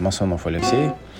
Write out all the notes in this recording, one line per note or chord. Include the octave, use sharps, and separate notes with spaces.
C4 F4 F#4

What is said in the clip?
Масонов Алексей,